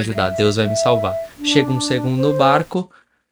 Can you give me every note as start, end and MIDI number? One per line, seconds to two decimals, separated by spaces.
0.15 0.50 76
0.63 1.21 76
1.39 2.07 62
2.16 2.57 72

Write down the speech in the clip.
ajudar, Deus vai me salvar. Chega um segundo barco,